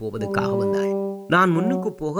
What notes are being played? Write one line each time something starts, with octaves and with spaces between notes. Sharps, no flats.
G3
F#3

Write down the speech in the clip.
போவதற்காக வந்தாள். நான் முன்னுக்கு போக